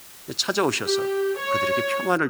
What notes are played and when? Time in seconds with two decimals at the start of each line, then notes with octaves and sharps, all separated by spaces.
0.87 G4
1.38 C#5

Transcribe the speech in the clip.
찾아오셔서 그들에게 평안을